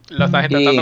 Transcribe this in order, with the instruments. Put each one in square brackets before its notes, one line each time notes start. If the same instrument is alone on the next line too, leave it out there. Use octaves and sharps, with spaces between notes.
[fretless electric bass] C#3 F3